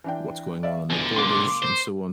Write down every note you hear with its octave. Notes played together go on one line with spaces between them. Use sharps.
E3 D4 G5
D5 E5 F5
B1 E2 D3
C#2 A#3 C6 D6
C5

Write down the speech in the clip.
what's going on on their borders and so on.